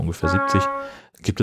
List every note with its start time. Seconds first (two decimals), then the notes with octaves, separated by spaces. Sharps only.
0.24 C#4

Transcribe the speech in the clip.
ungefähr 70, gibt